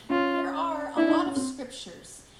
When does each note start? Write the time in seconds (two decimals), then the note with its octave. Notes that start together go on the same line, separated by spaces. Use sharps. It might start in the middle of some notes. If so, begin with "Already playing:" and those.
0.10 C#4 F4
0.96 D4 E4
1.08 D#4
1.11 D4
1.26 C#4
1.36 C4